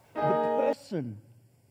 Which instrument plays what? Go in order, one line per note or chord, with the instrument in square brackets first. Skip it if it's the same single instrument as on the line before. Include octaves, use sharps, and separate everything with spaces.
[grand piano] A#3 D#4 G#4 D#5